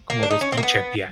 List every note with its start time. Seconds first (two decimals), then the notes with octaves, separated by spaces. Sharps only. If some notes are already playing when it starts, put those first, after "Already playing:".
0.10 A#3
0.23 D4
0.31 D#4
0.41 C#4
0.52 C4
0.58 A#3
0.63 B3